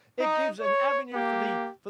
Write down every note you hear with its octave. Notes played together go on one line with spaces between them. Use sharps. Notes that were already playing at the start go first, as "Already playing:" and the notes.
D#4
C#5
A#3 G4